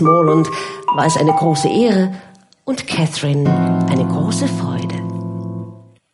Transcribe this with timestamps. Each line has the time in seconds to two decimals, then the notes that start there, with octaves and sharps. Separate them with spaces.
0.05 G#4
0.28 G4
0.88 B5
1.29 G5
3.45 A2 E3 F3 C4 D#4 F#4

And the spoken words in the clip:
Morland war es eine große Ehre und Catherine eine große Freude.